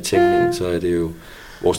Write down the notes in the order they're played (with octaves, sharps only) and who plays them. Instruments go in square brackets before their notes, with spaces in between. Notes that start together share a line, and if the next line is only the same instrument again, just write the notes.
[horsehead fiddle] F4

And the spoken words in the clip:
tænkningen, så er det jo, vores